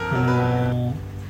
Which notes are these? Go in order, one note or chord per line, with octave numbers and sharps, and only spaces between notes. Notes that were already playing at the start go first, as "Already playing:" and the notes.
Already playing: F2 A#4
F#3
B4
F2